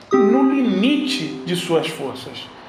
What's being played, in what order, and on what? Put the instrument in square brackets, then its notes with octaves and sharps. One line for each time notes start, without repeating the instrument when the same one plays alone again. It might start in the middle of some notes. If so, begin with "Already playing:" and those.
[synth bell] C4 G4 D#6